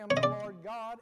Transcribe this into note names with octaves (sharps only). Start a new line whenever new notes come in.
C#5
D#5
D5